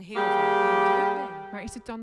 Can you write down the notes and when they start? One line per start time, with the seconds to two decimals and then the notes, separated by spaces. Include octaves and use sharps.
0.15 G3 A#3 G4 G#4